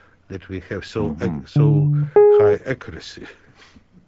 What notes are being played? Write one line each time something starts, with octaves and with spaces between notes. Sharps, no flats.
D3
G#4